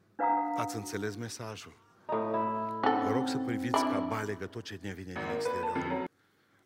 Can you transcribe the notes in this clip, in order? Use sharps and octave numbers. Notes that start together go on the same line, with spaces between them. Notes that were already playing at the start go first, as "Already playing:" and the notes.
D4 B4 F5 F#5 A#5 D#6
A2 D#4
E4
C4 C#4 D#4 A4 F#5
D4 E4
G#1
A#3
B4
A5
F2
F#3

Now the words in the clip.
Ați înțeles mesajul? Vă rog să priviți ca balegă tot ce ne vine din exterior.